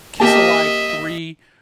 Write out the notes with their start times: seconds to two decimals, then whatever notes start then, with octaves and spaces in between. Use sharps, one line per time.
0.20 A#3 G4 D#5 E5 A5